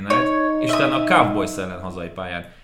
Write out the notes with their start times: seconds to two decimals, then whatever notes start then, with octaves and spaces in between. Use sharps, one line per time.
0.10 D#4 C#5
0.69 E5 D#6